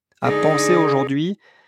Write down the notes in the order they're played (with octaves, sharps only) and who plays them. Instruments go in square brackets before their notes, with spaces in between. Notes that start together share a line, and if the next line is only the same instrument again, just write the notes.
[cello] D3 D#4 [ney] G#4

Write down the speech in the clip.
à penser aujourd'hui,